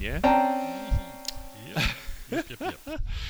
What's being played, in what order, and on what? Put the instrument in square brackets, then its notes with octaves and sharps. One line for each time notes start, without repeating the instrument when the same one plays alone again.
[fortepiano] C4 C#4 D5 G5 A5 A#5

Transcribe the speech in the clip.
Yeah, Yep. yep, yep, yep.